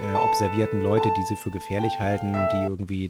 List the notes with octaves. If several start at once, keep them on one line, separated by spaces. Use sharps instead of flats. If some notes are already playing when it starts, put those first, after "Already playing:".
Already playing: A4 B4
A5
A5
G5
F5
E5